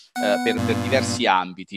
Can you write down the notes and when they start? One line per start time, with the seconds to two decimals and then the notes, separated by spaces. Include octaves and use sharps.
0.16 B3 F#5
0.57 G2 A#2